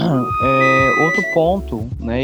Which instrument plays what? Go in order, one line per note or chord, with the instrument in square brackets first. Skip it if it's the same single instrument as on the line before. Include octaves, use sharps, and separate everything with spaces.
[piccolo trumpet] D#6
[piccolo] B6